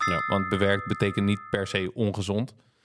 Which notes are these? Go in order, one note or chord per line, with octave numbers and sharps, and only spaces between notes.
D#6 E6 A6 C7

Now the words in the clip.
Ja. Want bewerkt betekent niet per se ongezond.